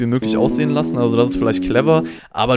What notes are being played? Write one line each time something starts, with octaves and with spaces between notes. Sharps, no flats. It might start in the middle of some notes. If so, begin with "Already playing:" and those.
A2
B2
E2
F#2
F#2
F#2
F#2
A2
E2